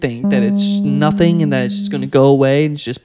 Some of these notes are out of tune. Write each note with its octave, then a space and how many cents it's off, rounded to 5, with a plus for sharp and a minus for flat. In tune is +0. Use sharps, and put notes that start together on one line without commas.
G3 +45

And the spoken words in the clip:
think that it's nothing and that it's just going to go away and it's just